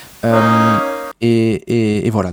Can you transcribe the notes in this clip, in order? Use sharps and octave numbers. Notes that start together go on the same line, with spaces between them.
A#3 C#4 D#4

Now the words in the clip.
Euh, et, et, et, voilà.